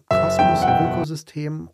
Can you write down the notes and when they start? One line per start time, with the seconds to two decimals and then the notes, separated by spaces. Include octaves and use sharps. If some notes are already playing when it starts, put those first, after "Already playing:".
0.11 F#1 E5
0.39 E2 G5
0.62 F#5
0.67 B2 G5